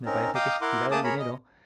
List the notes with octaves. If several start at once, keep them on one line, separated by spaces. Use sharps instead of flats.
C4 C#4 D#4 A#4
D#5 F5 G5 A#5 D6 D#6
E4 A#4 F#5 C6 D6
A3 A#3 G#4 A5 D6 D#6
G#4 A#4 C#5 B5
D#5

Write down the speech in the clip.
me parece que es tirar el dinero,